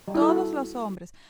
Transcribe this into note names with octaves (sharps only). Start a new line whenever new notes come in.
G3
E4
A4
F#4
A4